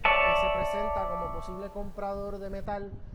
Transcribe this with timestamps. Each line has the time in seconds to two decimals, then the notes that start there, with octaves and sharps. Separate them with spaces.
0.05 C#5 D5 E5 A5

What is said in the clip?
eh, se presenta como posible comprador de metal?